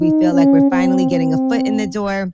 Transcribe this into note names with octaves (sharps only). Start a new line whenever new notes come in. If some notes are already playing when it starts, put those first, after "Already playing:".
Already playing: D#4
C#4
C4
C4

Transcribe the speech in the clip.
We feel like we're finally getting a foot in the door.